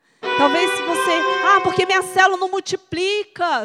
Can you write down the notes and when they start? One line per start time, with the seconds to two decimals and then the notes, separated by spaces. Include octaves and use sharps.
0.23 F#4 B4
0.57 G4
0.91 G4 C5
1.25 F#4